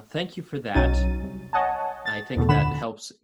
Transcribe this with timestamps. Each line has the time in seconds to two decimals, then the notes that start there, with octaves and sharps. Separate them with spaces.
0.74 B1 F#3 C#4 D#4 A6 D#7
1.23 C2
1.53 C#5 D#5 F#5 G#5 A5
2.06 A6
2.36 E2 B2 A3
2.48 D2 A#2 D3 F#5 B5 E7